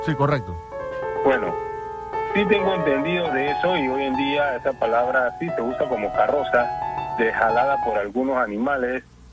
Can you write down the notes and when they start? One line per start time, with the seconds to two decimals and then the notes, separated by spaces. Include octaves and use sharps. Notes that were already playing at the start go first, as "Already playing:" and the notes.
Already playing: A4 C#5
0.72 C#5
0.79 C5
0.91 C5
1.02 A4
1.16 A4
1.24 G#4
1.47 A4
2.13 A4
2.30 G#4
2.47 A4
2.59 C#5
2.64 D#5
2.80 D#5
3.25 F#5
3.47 G#5
3.69 A5
3.92 G#5
4.14 A5
4.48 A5
4.81 G#5
5.03 F#5
5.48 E5
5.70 D#5
5.92 F#5
6.14 E5
6.38 F#5
6.59 G#5
6.82 A5
6.98 A5
7.37 A5
7.49 G#5
7.71 G#5
7.83 F#5